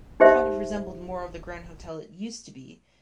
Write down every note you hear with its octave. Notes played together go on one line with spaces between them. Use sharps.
D#4 G4 C5 E5